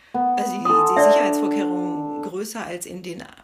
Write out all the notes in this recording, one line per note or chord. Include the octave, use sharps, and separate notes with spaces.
B3
A4 C6 D#6
D4 D5 E5